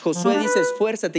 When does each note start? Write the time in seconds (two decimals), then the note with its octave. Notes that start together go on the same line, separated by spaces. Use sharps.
0.14 F3
0.24 A#3
0.34 D4
0.44 B4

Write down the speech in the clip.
Josué dice, esfuérzate